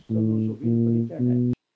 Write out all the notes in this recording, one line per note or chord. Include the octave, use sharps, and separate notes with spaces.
A2
A#2
B2